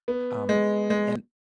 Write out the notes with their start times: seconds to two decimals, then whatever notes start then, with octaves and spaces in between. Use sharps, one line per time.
0.08 B3
0.49 G#3
0.90 G#3